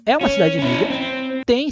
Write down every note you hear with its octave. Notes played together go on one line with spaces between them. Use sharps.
C#4
C#4 E4
C4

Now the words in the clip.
é uma cidade negra, tem